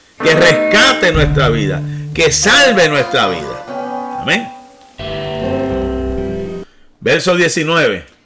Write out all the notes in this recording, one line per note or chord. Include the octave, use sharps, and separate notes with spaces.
A3 B3 D#4 G4
D3
F3
C5
B3 F4
F3 D4 B4
B3 C#4 G5
G1 G4 B4 E5
C4 A4 C5
B1 G2 G3
F3 G3
D#4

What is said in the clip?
que rescate nuestra vida, que salve nuestra vida. Amén. Verso 19.